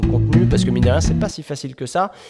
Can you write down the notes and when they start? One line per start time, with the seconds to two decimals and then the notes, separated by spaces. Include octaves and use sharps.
0.03 A1 E4
0.33 A#2
0.51 F#3
0.82 F2
1.04 E3 A#3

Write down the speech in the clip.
de contenu, parce que mine de rien, c'est pas si facile que ça,